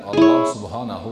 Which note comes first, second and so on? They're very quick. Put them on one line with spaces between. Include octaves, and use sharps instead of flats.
G#4 E4 C#5